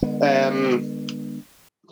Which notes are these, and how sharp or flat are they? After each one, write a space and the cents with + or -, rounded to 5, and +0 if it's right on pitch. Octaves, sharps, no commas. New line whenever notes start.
D3 +30 G#3 -30 B3 -20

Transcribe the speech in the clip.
um,